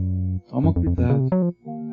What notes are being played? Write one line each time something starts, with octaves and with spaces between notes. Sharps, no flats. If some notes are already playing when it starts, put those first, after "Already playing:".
Already playing: F#2
F#2
F2
F2
F2
C#3
C3
F#3
F3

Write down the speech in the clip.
Toma cuidado.